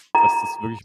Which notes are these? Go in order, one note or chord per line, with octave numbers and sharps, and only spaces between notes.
A#5